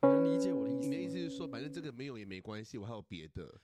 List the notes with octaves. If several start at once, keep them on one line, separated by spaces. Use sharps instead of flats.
C#4 B4